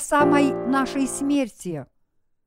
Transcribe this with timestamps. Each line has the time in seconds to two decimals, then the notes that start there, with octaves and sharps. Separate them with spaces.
0.19 A#1 A#2 F3 D4 G4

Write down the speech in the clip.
самой нашей смерти.